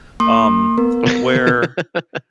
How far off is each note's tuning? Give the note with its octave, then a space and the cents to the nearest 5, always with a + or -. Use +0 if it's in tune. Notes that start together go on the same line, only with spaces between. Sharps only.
A#3 -30 C6 +30 D#6 -30
B3 +15 A#4 +0